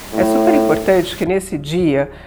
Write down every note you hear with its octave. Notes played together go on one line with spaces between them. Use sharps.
A2